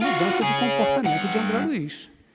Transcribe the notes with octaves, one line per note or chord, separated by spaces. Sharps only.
F4 F#4
C#4 G#4
G2 F#5